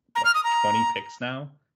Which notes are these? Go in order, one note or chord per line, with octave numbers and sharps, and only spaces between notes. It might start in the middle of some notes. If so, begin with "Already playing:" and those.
A#5
F6
D#6
A#5